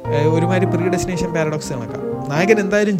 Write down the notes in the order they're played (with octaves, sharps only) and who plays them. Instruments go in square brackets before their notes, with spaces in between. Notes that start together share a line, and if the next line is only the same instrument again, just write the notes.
[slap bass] A#2 [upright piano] A#4
[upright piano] A#4
[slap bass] A#2
[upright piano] G4
[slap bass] G#3 [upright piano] F4
[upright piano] D#4
[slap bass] F3
[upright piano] F4
[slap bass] C3
[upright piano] A#4
[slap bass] G#3
[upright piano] A#4
[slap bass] G3
C#4
[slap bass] C3 [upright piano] G#4
[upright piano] A#3
[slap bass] C3 [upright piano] C4
[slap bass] A#3 [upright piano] F4
[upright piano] G#4